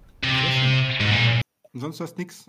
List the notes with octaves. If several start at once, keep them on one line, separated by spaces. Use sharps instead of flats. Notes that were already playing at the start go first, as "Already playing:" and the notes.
C3
G#2
A#2